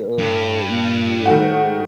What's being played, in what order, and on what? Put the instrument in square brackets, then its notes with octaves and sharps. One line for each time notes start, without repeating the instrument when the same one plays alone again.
[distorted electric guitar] G2
[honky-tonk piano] D#3 A3 F#4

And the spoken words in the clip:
э, и э,